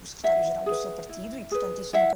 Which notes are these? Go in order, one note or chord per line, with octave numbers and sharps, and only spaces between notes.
E4 E5 F#5
G#4 B4
E4
G#4 B4
E4 E5 F#5